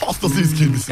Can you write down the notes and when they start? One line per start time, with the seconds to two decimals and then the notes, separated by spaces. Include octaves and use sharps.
0.24 C#3
0.31 D#3
0.63 C#3